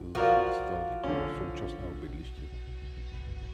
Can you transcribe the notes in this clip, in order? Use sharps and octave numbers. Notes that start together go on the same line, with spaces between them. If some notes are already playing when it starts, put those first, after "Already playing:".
F3 F#4 A#4 D5
D3 C#4